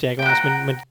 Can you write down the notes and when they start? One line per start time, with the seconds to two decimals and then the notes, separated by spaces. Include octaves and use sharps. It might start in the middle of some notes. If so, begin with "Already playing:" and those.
0.19 G5
0.22 B5
0.26 F#5
0.29 A#5